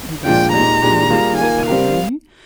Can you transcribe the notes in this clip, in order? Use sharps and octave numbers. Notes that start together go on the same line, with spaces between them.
A#2 F3 G#3 D4 F4 G5
A#2 G#3 D#4 G4 A#5
A#2 G#3 D4 G4
G3 A#3 F4 G#4
D#3 A#3 F4 A#4 G#5
G3 C4 G4 A#4 F5